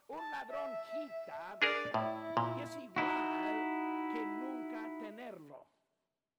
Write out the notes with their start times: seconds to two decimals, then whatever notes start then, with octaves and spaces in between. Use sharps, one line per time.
0.18 A5
0.51 E5
1.62 D4 G#4 A#4 D5
1.94 A2 E4
2.37 A#2
2.96 D#4 E4 F#4